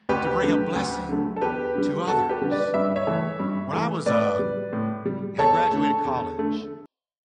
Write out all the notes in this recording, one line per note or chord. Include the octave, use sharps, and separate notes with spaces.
D2 G4 B4
D3 F#3 A3
D2
D3 F#3 A3
A4
E2 G4 B4
D3 G3
E2 F#4 A4
G4 B4
D3 G3
B4 D5
G2 E5
C#5 E5
E3 A3
G2
E3 A3
A2 B4 D5
G3
A2
G3
E2 A4 C#5
D3 A3
E2
D3 A3